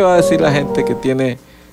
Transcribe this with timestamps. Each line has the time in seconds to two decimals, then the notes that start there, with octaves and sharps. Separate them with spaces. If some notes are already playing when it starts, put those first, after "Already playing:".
0.13 A#2 G3 C#5
0.42 B4
0.69 A#4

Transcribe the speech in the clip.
va a decir la gente que tiene